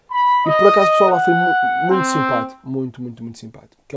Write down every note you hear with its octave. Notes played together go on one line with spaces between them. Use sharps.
B5
D#5
F#5
C4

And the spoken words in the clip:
E por acaso o pessoal lá foi mu muito simpático, muito, muito, muito simpático, que